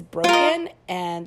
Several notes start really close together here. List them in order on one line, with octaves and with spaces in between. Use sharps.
F4 A#4 D#5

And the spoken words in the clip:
broken and